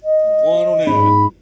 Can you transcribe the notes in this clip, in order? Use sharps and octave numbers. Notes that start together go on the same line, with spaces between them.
D#5
G#2 B5